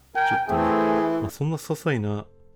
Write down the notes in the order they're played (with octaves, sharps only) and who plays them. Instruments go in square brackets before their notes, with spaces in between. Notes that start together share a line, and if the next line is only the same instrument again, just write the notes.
[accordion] A#4 G#5 [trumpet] G5
[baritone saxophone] E3 [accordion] A3 C4 [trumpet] G#4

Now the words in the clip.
ちょっとね、まあそんな些細な